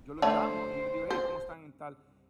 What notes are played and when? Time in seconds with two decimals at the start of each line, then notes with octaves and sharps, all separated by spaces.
0.22 D3 A3 C5 C#5
1.10 C5